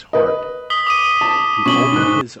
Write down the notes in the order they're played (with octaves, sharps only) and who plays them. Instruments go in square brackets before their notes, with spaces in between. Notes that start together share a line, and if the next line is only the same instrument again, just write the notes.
[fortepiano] B4 D#5
[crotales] D#6 B6 G7
D6 D#6 D#7
[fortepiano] A5
[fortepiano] B2 C#4 [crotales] C#6 F#7 G7
[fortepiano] G#2 F#6